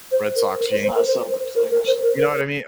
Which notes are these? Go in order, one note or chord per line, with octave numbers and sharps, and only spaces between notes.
C5
A#4
A#4
C5
C5
A#4
C5
C5
A#4
A#4
C5
A#4
A#4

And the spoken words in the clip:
Red Sox It's Yankees, Celtics Lakers. you know what I mean?